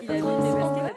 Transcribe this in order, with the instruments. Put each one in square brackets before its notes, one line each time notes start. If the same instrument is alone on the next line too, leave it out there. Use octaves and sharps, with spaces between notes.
[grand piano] D#3
[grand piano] A3 [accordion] C#4
[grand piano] D3
D3